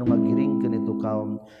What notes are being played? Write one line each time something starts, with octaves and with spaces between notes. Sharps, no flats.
G#3 C4 E4